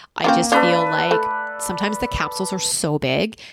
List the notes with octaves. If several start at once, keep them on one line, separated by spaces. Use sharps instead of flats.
A#3 C4 C#4 F4
F3 C#4 A4 B4 D5
A3